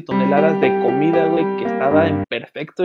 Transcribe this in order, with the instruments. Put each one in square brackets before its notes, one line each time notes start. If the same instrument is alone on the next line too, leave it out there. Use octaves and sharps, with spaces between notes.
[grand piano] G3
G4
G4
G4
G4
G3
A#3
G2